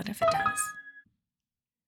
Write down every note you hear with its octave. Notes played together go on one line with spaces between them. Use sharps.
E5
D#6
G5
G#6
D#6